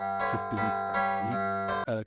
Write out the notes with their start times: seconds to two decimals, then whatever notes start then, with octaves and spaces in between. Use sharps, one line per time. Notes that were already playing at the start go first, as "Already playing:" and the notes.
Already playing: G2 G3
0.20 D3 B4 C#5
0.57 G2 A4 B4
0.94 G3 B4 C#5
1.32 G2
1.68 D3 C5 D5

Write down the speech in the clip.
15 strategy. Uh,